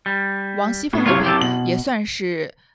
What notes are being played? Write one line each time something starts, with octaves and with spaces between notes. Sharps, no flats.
G3
A2 B3
F#1 C3 F4 C#5
G4 A4
B2 F#7